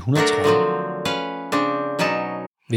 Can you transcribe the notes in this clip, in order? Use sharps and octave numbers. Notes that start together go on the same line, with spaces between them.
F#3 A3 D4 F#4 A#4
D3 F3 F#3 C4
C#4 B4 F5
C#3 C4 D4
B2 F#3 C#4 D#4 A5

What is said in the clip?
130. Vi